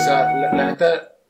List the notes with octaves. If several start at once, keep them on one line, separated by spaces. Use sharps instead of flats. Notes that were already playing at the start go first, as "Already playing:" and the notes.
Already playing: D#3 A#3 F#4 A#4 F#5
F#3 A#3 C#4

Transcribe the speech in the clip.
sea, la, la neta,